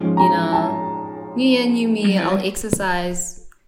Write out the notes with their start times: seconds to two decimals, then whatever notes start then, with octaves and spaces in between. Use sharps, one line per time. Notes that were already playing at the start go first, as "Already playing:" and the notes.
Already playing: G#2 F3 G#3 C#4
0.17 A#5
0.53 A5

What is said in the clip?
you know, new year, new me, Mm-hmm. I'll exercise.